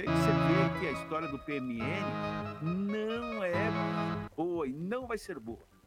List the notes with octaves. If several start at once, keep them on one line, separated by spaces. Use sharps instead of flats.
E2 C#3 E3 D#5
E5
D#5
C#5
B4
C#5
D#5
D#5
D#5
G#2 D#3 E5
D#5
D#5
E5
D#5
C#5
D#5
D#5
C#5
G#2 E3 B4
C#5
D#5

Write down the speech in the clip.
Aí você vê que a história do PMN não é boa e não vai ser boa.